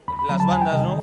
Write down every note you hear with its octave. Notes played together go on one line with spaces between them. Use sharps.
D#2 B5
B5
D3 F#3 A#5
A5
E2 G#5
G5
C3 D#3 G3 D#5